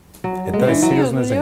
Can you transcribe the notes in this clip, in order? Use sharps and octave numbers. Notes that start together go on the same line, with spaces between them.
F#3
G#3
E3
F#3